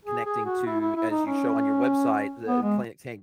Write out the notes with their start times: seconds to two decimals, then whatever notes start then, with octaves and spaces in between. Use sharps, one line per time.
0.05 G#4
0.25 G#4
0.45 F#4
0.66 E4
0.81 E4
0.96 E4
1.10 D#4
1.27 C#4
2.47 B3
2.63 G#3